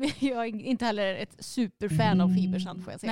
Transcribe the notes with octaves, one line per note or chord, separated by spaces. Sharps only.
D#3
B2
F3
F#3